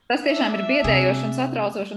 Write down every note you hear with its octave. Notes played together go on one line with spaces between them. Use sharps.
D4 E5
C3 G#4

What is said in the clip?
Tas tiešām ir biedējoši un satraucoši.